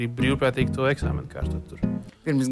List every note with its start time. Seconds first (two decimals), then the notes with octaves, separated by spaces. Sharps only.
0.20 D#2 D#3 G#3 B3
0.61 F#2 D#3 G#3 B3
1.02 D#2 D3 F3
1.42 D#2 D#3 F#3
1.82 A#2 F3 G#3 B3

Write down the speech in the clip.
arī brīvprātīgi to eksāmenu kārtot. Tur. Pirms